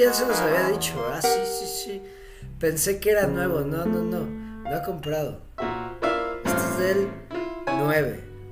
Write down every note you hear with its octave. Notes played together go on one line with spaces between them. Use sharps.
G#3 F#4
D#4 F#4 A#4 B4 F5 G#5
E3 F3 G#3 C#4 E4
E2
A#3 C6
G4 A#4 F#5
C#3
A3
F5
F7
A#2 F#4 E5
A#3 E4 F4 D5 E5 F5
A1 G2 C4 F4 F5
E4 F4
E4 C#5 G#5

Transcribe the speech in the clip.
ya se los había dicho. Ah, sí, sí, sí. Pensé que era nuevo. No, no, no. No ha comprado. Este es del 9.